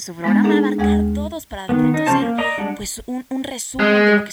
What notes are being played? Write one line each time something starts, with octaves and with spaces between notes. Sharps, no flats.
G#3 B3 D4 A6
D4 D#4 G#4 A4 F#5 A#5
D#2 G#3 G#4 F#5 G5 G#6
D#3 B3
D#4
C#3 F3 C#4 C5 A5
A#3
D5 D#5 A#5
G3 G#3 D4 D5 F#5
G#3